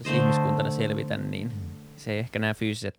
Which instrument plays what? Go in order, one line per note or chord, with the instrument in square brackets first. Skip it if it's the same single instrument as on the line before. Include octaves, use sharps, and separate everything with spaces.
[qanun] D3 A3 C5 D#5